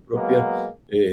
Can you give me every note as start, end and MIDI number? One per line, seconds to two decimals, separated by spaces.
0.14 0.67 54
0.14 0.67 56
0.14 0.67 58
0.14 0.67 59